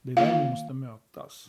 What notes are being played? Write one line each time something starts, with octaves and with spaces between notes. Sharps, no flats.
D#3 A#3 F4 F5